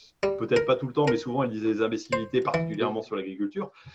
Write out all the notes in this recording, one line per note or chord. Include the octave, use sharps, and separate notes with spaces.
G3
A#4
A#4
C5
E3